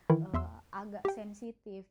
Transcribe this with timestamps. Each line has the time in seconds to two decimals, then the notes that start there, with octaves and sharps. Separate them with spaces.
0.10 D#3 E3 E4
0.34 E2 E5 C6 E6
1.05 G4 G5